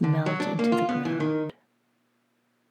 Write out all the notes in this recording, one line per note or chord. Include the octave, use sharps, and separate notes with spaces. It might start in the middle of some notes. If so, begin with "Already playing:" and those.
D3
F#3
D4
A#3
F4
B3
E3
D#3